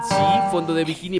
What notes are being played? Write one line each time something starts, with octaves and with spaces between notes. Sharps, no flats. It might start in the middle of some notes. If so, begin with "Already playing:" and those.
Already playing: A#3
G3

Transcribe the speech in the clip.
sí, fondo de bikini,